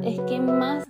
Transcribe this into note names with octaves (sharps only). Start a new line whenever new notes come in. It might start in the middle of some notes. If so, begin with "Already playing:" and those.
Already playing: C#3 F#3
F#4 B4
B4 E5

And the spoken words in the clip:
es que más